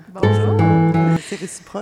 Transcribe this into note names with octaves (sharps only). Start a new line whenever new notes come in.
G#2 A4
E3
E3